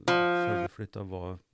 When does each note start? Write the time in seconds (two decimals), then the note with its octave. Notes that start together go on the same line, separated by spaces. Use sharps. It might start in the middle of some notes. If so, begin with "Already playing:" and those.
0.08 F3